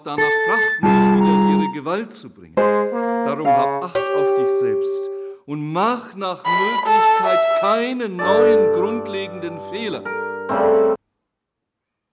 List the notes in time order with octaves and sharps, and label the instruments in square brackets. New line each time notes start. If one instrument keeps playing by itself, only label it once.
[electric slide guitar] A4 [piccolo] A6
[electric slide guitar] G3 F4 G#4 [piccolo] A5
[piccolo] A#5
[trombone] G#3 [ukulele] C5
[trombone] A#3
[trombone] C#3 [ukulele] F5
[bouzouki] G4 C#5
[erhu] B5
A4
E5
[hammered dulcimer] G2 A4 D5
A#4
C#3 G3 A3 C4